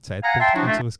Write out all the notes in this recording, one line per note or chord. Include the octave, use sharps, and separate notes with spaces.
F5 F#5 G#5 A#5
E5 G5 A5 C6
F3 F#3 D4 E4 F#4
A3